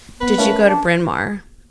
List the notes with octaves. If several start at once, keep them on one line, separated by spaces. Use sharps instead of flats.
B3 B4
A3 C#4 A#4 F5
D4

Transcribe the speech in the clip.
did you go to Bryn Mawr?